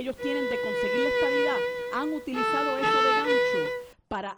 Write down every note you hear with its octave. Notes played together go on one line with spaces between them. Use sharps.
B4
A4
A4
B4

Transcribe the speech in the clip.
ellos tienen de conseguir la estadidad han utilizado eso de gancho para